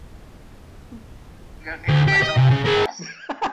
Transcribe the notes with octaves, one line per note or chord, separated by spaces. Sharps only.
D2
G4
D#5
C3
C#3
G#4 A#4